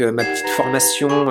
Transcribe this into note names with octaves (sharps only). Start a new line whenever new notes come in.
A#2 D#4 G4 F#5 G#6 C7 E7
B4 A#5
A#3 G#4 C#6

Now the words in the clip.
euh, ma petite formation